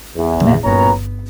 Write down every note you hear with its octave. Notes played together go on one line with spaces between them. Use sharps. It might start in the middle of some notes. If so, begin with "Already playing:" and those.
E2
B1 A#2 B3 C#4 C#5 A#5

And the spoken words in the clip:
né?